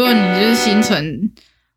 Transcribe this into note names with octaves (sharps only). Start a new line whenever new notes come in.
F#3 G3 B3 D4 F#4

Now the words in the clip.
果你就是心存